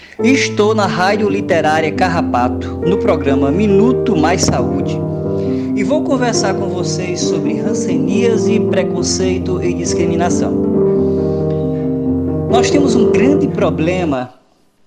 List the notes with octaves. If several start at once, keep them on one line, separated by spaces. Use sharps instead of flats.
A2 A4
A2
A2
A2
G2
D3
G2
G2
F2
F2
F2
C3
F2 A#4
F2
F2 A4
D#3
D#3 G4
D#3
F2
D#3
G2 F4
D#3
D#3
G2
C3
C3
C3
D#3
G2 F4
G2
D#3
D#3
D3 G3
D3 A3
G2 A#3
G2 C4
A2 G3
A2 F3
G3
A2
F3
A2
F2 F3
F2
D#3
F2
G2 G3
G2
D3 A3
G2
A3
D#3 G3
F2
D#3
D#3
C3
C3
F2
D#3
G2 G3
G2 F3
A3
G2 G3
G2 F3
D#3
F2
D#3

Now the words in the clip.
estou na Rádio Literária Carrapato, no programa Minuto Mais Saúde, e vou conversar com vocês sobre ranceníase, preconceito e discriminação. Nós temos um grande problema